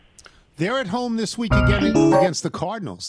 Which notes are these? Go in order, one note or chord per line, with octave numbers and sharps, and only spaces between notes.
G1 C2 B2 D#5 F6
A3 D4
D3 D4 E4 G#4
C#5 D5 G5 A#5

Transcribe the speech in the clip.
They're at home this week again against the Cardinals.